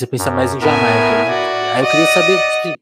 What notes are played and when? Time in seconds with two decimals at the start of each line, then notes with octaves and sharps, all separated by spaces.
0.18 F#2
0.62 A2 B3 A#4 E5 G#5
1.29 F#4 D5
1.83 D#5 F#5